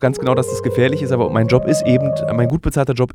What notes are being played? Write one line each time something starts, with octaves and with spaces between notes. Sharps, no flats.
F#3 G#4
A#4
G2 C5
C5
G2 B4
F#3
D#3 C5
C#5
G#3 D#5
D#5
F#2 D5
D#3 C#5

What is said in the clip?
ganz genau, dass das gefährlich ist, aber mein Job ist eben, mein gut bezahlter Job